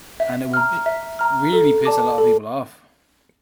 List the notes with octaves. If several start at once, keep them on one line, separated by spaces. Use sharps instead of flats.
E5
A#5 F6
E5
A#5 F6
A4
D5 A5 D6
A4